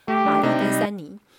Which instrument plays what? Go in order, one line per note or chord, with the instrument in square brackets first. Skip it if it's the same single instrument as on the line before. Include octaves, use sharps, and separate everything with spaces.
[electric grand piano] A3 [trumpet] G4
[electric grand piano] D4
[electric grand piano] C3 [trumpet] D#4
[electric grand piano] G3